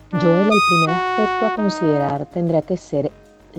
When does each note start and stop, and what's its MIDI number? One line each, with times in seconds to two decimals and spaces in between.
0.13 0.48 62
0.51 0.86 87
0.87 1.55 66
1.57 2.14 63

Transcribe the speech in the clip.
Joel, el primer aspecto a considerar tendría que ser